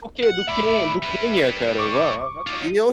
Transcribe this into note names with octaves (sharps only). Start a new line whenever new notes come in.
F#5
A2 D5 E5 B5
G3 B4
C#6 D6
D#4 F4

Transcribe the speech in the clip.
o quê? Do, Ken, do Quênia, cara? Vai, vai tomar E eu